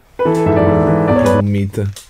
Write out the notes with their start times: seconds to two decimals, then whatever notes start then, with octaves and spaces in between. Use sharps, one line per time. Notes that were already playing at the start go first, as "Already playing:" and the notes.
0.19 B4
0.25 E3 A4
0.36 A4
0.46 G#2 E5
0.56 D5
0.67 G#2
0.87 E3
1.08 E2 D5
1.16 C#5
1.25 B4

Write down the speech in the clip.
um, um problemita